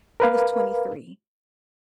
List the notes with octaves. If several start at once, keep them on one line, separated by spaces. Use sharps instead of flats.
A#4 B4 F5